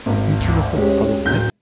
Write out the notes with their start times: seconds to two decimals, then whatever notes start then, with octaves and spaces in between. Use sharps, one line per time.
0.06 G#1
0.40 D2
0.74 G#3 C#4 G4
1.25 D1 G6